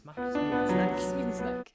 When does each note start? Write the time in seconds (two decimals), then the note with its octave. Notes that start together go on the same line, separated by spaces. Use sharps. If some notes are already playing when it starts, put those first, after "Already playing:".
0.17 B3
0.35 D4
0.52 B3
0.69 F#3
0.87 F#3
1.39 B3